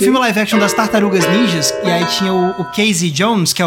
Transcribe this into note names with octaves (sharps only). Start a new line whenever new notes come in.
E7
F4 G4 A4 A#4 D5
E4 G4 G#4 B4 C#5 D#5
A#3 B4 A5 G#6
F5 B5 E6 F#6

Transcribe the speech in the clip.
filme live action das Tartarugas Ninjas, e aí tinha o, o Casey Jones, que é